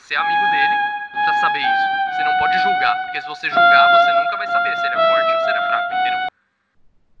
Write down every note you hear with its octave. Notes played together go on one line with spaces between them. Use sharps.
G#5
G#5
G5
F#5
F5
F5
E5
F5
F#5